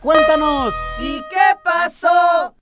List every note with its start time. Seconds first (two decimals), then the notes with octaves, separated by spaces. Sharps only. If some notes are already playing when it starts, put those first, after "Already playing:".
0.15 D#5 D#6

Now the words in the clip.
Cuéntanos. ¿Y qué pasó?